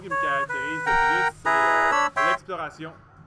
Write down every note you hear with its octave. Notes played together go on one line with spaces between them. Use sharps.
C#5
B4
A#4 F#5 G5 A#5
E4 G#4 B4 A#5
D4 C#5 B5 E6
C#5 E5 G5 C6